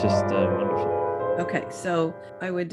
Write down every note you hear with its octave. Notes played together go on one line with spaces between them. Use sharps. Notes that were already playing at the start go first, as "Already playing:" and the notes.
Already playing: G2 F3 G#3 D5
D5
C5
B4
G#4
B4
C5